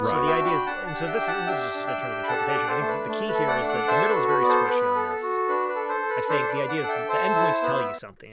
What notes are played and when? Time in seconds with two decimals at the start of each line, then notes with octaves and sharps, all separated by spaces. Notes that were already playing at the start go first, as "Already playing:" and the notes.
Already playing: B3
0.14 F#4
0.27 E5 G5
0.41 D4
0.46 G5 B5
0.66 D4 F#5 A5
0.86 F#5 A5
0.94 G4
1.06 E5 G5
1.21 G4
1.27 F#5 A5
1.47 D4 E5 G5
1.75 D4
1.87 E5 G5
2.01 G4
2.23 B5
2.28 A4 F#5 A5
2.48 D5 F#5
2.55 D4
2.67 A4 C5
2.81 A3
2.88 B4
3.08 A3
3.29 B4
3.34 A4
3.48 D5 F#5
3.62 D4
3.68 D5 F#5
3.88 A4 C5 E5
4.09 B4
4.15 F#4
4.28 B4
4.41 B3 D5
4.48 A4 C5
4.68 B3 B4
4.95 A4
5.08 A4
5.23 F#4
5.48 D4 B4
5.69 B4
5.76 A4
5.88 A4 C5
6.02 A4
6.10 B4
6.29 D4 A4 C5
6.49 B4 D5
6.55 D4
6.69 D5 F#5
6.83 A4
6.89 E5 G5
7.09 A4 C5 E5
7.36 E4
7.63 B3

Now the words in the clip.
Right. So the idea is, and so this is, and this is just in terms of interpretation. I think that the key here is that the middle is very squishy on this. I think the idea is that the endpoints tell you something.